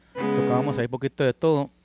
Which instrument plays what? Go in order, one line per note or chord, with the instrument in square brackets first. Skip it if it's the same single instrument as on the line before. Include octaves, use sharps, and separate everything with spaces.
[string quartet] C#3 G#3 B3 B4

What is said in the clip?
tocábamos ahí poquito de todo.